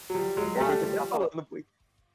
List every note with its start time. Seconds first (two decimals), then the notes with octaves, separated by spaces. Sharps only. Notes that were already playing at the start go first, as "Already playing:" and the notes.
0.10 F#3
0.14 F3 G3
0.37 F#3 G#3
0.60 G3 A3
0.83 F3 G3